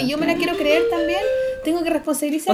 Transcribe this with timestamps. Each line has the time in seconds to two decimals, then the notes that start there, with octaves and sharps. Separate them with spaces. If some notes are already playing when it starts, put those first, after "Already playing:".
0.19 D4
0.35 F4
0.53 G4
0.70 A#4
0.96 D5
1.21 C5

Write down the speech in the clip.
si yo me la quiero creer también, tengo que responsabilizarme.